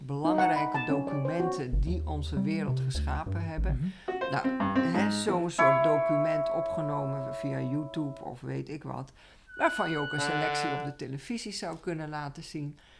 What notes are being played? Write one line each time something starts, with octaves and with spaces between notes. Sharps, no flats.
D#4
F#5
B5
A5
C#4
D5
C5
F#4
G1
D#2
G3
C3
D2
G2
A1
F#4
C5
C4
G2
C4
G#2
E3
E4 C#5
F#6
D3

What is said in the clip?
Belangrijke documenten die onze wereld geschapen hebben. Mhm. Nou, zo'n soort document opgenomen via YouTube of weet ik wat. Waarvan je ook een selectie op de televisie zou kunnen laten zien.